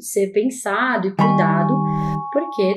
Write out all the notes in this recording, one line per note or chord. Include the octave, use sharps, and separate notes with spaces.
D#3 G3 G#5 B5 C#6